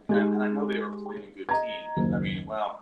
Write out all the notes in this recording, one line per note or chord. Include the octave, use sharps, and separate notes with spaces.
G#3 D#4 G4 G#4
D#5 A#5 G#6
F#1 D#2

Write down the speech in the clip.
And I, and I know they were playing a good team, but I mean, well,